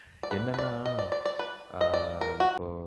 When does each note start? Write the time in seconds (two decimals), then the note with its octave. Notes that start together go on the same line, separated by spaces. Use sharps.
0.23 D5
0.31 B4
0.54 B4
0.58 D5
0.85 D#5
0.99 D5
1.12 D5
1.25 D5
1.39 B4
1.81 D#5
1.93 D5
2.21 A#4
2.40 F#4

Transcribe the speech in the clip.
என்னன்னா இப்போ